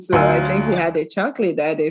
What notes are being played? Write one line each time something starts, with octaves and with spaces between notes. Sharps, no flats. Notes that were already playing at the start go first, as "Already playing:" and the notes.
D2 F#3 F4 G#5 E6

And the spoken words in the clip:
So I think she had a chocolate that day.